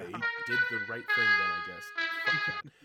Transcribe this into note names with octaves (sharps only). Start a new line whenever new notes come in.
A#4
B4
G#4
E4
G#4